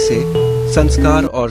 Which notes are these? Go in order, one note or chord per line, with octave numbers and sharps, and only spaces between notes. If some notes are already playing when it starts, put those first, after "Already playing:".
Already playing: A4
E3
B2 A4
B2
C#2
C#4